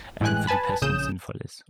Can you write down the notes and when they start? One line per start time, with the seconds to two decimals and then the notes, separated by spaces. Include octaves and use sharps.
0.21 A2 E3 G#3 G5 G#5 F#6
0.47 B4 G#5 A5 B5
0.82 A#1 C#3 D#6 G6 E7